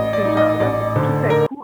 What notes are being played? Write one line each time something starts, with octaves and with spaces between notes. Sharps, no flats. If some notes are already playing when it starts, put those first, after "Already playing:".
Already playing: A1 D5 D#5
D5
D#4
D#5
A1 D5
D3 C5
A#4